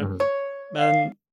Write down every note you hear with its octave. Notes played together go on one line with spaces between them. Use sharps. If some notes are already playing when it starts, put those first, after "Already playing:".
C#5
F5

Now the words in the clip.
Mm. Men minst,